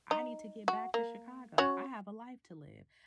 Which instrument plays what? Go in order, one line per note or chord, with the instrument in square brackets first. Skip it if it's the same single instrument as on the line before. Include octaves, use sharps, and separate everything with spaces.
[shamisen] D#4
F#4
A#3
C#4 F#4 C#5